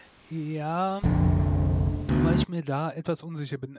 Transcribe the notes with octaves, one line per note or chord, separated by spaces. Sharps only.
F1 A#1 F2 D3
D2 B2